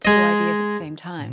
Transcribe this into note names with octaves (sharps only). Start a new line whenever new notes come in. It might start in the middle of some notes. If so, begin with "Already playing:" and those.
G#3 D#5